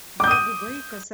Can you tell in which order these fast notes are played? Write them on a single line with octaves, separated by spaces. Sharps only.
D6 G6 D#6 D#7